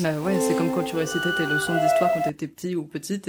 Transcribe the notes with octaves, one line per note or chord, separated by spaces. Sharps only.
C4 A4
G4 F#6
E5 F5